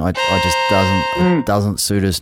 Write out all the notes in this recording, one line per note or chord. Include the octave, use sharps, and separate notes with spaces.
C5 A#5